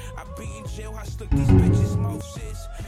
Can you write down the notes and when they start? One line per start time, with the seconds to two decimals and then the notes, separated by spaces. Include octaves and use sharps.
1.31 C#3
1.40 A#2
1.49 F#2
1.57 F3
1.66 G#2